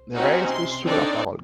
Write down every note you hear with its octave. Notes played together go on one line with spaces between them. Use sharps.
A#3 C4 C#4 D#4 F#4
C3 C6
C4 D4 D#4 A4 C#5 D5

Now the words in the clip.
Reste sur la parole.